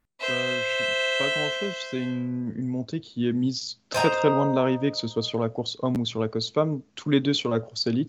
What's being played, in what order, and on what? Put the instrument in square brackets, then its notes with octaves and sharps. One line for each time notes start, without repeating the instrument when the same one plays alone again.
[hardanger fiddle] C5 E5
[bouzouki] C5 D#5 A#5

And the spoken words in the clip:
Bah, pas grand-chose. C'est une, montée qui est mise très très loin de l'arrivée, que ce soit sur la course homme ou sur la course femme, tous les deux sur la course élite,